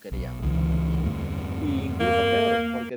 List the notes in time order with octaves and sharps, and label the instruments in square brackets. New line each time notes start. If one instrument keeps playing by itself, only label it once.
[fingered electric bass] B1
C#2 D3 E3
E2 G2 A3
[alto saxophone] A#3